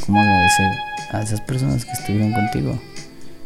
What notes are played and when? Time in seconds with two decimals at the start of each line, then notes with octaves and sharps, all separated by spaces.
0.13 G#5
1.88 F#5
2.32 F#5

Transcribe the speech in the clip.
cómo agradecer a esas personas que estuvieron contigo.